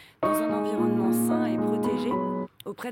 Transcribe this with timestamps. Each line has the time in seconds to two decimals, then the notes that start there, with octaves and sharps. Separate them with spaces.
0.23 D#4 C#6
0.49 G#3
0.77 A#2
1.04 A#2
1.31 D#4
1.58 G#3
1.84 B3 B5
2.11 F#3 B5